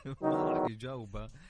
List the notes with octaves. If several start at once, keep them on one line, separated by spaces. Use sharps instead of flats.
E2 D#3 F#3 D#4